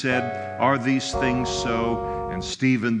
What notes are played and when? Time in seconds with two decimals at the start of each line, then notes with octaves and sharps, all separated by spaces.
0.11 G2 G#4 C#5 E5 F#5
1.13 G1 C#2 C#3 F#3 A#3